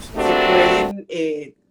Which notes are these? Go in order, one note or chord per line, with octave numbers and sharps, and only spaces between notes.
A3 A#3 C4 D4 F#4 G4